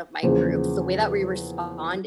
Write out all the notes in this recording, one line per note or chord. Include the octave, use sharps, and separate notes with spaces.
E2 C#3 F3 A#3 C5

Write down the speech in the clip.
of my groups. The way that we respond